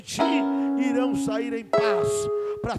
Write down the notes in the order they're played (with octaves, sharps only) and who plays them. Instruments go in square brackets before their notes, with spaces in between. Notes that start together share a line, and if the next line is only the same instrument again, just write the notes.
[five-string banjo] B3 E4 A#4 [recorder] C#4
[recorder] G#4 [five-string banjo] C#5 E5